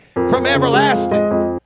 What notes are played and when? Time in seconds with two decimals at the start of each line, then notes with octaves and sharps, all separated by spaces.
0.16 F2 A#4
0.36 F2
0.54 C#3
0.73 G#3
0.92 F2 F5
1.11 G#3 D#5
1.30 F2 D#5